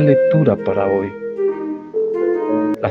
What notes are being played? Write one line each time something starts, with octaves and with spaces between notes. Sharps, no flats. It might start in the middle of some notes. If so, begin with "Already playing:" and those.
Already playing: C5
A#4
G4
D#4
F4
D#4